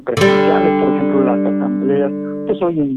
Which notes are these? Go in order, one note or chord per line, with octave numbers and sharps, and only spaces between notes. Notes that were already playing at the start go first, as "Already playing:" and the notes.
D3 G3